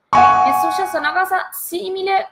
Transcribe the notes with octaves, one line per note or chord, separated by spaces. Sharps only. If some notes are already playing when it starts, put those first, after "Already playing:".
F#5 G#5 C#6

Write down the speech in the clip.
Mi è successa una cosa simile.